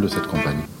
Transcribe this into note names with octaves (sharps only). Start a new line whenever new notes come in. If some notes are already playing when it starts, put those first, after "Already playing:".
Already playing: E4 F#4
G3 E4
D4
A3 E4